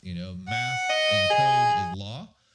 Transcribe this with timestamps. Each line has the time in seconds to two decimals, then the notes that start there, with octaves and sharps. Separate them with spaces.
0.49 F#5
0.89 D#5
1.30 G#4